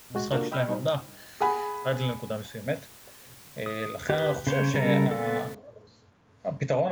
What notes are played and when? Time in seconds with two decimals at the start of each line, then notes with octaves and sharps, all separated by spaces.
0.15 G#3 F#4
0.33 A#3 D4 F4 F#4 A4 A#4
0.52 D#5 G5 B5 E6 F6
0.68 G3 D#4 C5
1.40 G#4 F#5 G#5 B5
3.66 D#6
4.10 G4 B4
4.47 C#3 C5 C#5
4.74 C#3 G3 A4 A#4 A#5
5.11 B3 A4